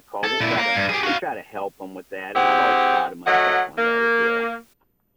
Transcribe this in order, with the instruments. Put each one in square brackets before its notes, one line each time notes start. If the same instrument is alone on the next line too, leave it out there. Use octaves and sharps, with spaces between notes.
[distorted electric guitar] A4
A#2 E4
F5 A#5
G2
G4 G#4
F#4 F5
[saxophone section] C4 E4 G4 G#4 F#5
F#3 A3 D#5 F#5
A#3